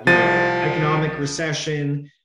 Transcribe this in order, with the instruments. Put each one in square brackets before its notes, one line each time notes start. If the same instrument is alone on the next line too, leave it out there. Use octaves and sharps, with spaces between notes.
[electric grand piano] C2 F3 A6 D#7